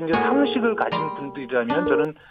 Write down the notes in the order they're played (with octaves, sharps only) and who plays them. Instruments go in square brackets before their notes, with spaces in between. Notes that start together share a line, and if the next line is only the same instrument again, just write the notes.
[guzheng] A2 F#4 G#4 [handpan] A#3
[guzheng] G3 A#5 C6
D4
[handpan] A#4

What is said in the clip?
이제 상식을 가진 분들이라면 저는